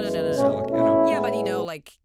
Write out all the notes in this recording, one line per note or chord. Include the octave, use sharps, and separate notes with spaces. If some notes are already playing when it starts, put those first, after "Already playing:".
Already playing: F#2 E3 G#3 B3
B2 A3 C#4
C#4 E4
A2 G#3 B3